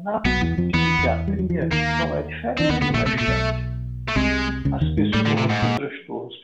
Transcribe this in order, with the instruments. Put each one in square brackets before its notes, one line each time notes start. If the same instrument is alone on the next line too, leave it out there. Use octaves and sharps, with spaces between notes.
[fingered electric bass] B1 B2 [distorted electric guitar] B3
[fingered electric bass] E2 E3
F2 F3
[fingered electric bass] E2 E3 [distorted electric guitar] B3
[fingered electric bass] E2 E3
G3
F#3
F3
E3
[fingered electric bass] D#2 D#3 [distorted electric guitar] A#3
[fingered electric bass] E3 [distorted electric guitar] C4
[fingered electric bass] D#2 D#3 [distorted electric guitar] B3
[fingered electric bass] D2 D3 [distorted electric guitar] B3
[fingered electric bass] A2
[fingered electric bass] A#1 A#2 [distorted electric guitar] A3
[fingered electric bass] C3 [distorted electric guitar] A3
[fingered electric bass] B2
[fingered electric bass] A#2 [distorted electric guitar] A3
[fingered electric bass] B1 B2
[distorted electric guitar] A3
[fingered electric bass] C2 C3 [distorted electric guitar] G#3
[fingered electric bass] C#2 C#3
D#2 D#3
G#2 G#3
[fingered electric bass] A2 A3 [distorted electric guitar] G3
[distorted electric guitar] D3
C3
G#2
[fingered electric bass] A#2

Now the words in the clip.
na psiquiatria não é diferente do restante. As pessoas com transtornos